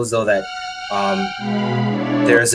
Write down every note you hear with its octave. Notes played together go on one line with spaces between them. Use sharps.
F#5 F6
F#5 G5 F6
B2 G#3 F5 B5
D4 E4 C#5 D5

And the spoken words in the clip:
as though that um, there's